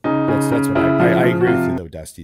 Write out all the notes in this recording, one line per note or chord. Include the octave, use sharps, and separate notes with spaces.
C#3 D#4
C#3
C#3
C#3 E4
F3
F3
F#4
C3 F4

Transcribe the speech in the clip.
that's that's what I I, I agree with you though, Dusty.